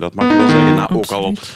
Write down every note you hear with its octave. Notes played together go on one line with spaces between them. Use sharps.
B3
D#4
B3
D#3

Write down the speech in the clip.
Dat mag je wel zeggen. Nou, ook al op